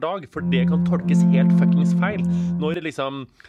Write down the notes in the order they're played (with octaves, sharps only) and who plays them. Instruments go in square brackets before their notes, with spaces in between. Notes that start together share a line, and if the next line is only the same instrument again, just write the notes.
[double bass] F2
F3 A3
F2